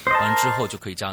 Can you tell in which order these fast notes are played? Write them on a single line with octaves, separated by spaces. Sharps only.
C5 D#5 A5 A#4